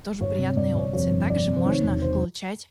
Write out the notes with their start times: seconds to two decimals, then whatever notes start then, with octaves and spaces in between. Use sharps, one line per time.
0.21 G1 C#5
0.39 C3
0.56 G1 D5
0.74 G1 C#5
0.93 F2 C#5
1.11 G1
1.29 F2 D5
1.47 C3
1.56 C5
1.66 D#3 C#5
1.83 E1
2.02 C5